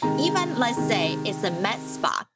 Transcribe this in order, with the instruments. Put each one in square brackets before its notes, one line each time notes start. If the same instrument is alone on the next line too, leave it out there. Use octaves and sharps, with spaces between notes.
[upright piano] C3 D#3 G#3 A#5
C3 D#3 G#3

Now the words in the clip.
Even let's say it's a med spa.